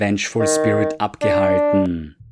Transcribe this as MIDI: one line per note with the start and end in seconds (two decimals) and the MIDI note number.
0.40 0.91 51
1.22 1.83 62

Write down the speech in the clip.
Vengeful Spirit abgehalten,